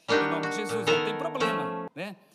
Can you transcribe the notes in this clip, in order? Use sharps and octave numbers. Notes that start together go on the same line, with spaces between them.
G3 A#3 D4 D#4 F#4 G4
F#4
A#2
D#3 B3 A4 A#4 G#5 A#5
F3 A3 C#4